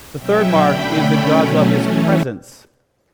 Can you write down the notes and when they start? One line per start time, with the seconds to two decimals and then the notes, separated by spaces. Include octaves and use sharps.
0.19 B2 F#3 C#4 E5 G5
0.56 D3 A3 D4 G5 B5
0.94 D3 A3 C#4 G5 B5
1.32 B2 F#3 A3 C#4
1.70 E3 A3 C#4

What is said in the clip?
The third mark is that God's love is presence.